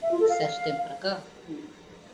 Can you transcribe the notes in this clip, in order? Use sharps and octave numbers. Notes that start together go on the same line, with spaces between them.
E5
F4
A4
F5